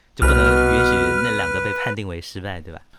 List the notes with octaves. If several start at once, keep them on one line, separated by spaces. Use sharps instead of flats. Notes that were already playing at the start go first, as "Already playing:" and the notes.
C2 B2 B4 F6